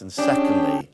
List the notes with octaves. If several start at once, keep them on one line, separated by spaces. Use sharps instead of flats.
C#4 D4 G4 G#4 G5